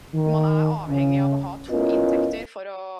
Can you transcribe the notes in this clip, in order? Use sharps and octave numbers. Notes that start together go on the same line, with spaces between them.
D#3
C#3 C#4
B3 C#4 E4 F4 A#4 D#5